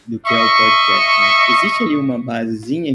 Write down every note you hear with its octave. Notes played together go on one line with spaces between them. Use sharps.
D#5 E5 C#6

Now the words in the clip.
do que é o podcast, né? Existe ali uma basezinha